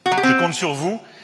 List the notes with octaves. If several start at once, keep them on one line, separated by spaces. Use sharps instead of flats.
F#4
F#3
G4
C4